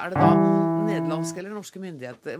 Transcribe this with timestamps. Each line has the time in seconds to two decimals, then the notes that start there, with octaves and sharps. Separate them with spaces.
0.16 D3
0.19 E3 G3